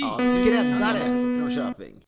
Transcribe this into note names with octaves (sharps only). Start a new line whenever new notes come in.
B3
B3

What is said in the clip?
Ja, skräddare från Köping.